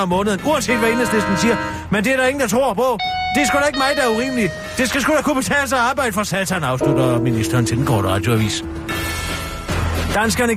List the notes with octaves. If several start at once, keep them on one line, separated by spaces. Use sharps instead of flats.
E1 G3
D#4 C5 D#5 F6
E1 C2 G#2 E4
F#5
D#5
E4 F#4 G#4 A#4 D5 D#5